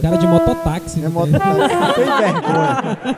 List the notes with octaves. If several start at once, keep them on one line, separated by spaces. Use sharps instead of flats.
E4
G4
F4